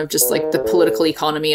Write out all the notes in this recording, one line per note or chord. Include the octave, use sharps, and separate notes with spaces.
B2
D#3
D#3
C3
A2